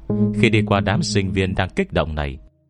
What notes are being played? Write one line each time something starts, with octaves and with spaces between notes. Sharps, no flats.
A2 G#3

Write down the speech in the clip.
Khi đi qua đám sinh viên đang kích động này,